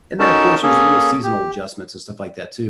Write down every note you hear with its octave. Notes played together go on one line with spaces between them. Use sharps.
C#4 D#4 F#4 A4 A#4 A5
A#3 C#4 G#4 A4
G4